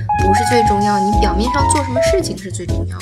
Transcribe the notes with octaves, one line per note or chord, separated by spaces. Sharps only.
G#5
G#5
F#5
G#5
B5
A#5
E5